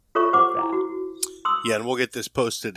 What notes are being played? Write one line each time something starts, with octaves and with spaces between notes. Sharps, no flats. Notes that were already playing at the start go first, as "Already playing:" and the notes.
F4 A4 C#5 E5 C#6
G4 C5 F#5 D6
E4
F#4
C6 D#6 E6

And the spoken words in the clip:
with that. Yeah, and we'll get this posted.